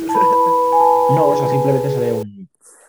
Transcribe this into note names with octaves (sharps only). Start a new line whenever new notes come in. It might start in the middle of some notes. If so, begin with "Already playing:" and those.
Already playing: E4
A5
B4 B5
B4
B4
G#5
B4 A5
B4
G#4
B4
G#4
G#4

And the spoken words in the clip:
No, o sea, simplemente sale un.